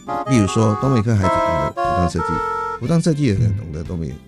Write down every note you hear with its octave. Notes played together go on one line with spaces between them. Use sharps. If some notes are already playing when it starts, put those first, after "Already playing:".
C#4 D4 F4 G#4
G#4 D#5
F#4 G#4
D#4 E4 C5 E5
F4 C#5
A4 A#4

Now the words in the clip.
比如说东北科孩子懂得服装设计，服装设计的人懂得东北